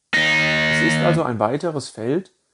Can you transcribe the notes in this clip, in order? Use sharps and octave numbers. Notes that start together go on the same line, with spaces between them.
D#2 D#4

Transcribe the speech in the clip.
Es ist also ein weiteres Feld,